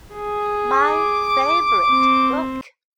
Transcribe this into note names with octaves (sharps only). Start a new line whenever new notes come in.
G#4
D6
C4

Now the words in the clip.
My favorite book，